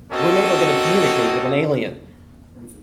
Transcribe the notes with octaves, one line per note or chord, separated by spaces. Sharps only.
A#3 C4 C#4 F#4 A4 D#5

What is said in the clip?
we're never going to communicate with an alien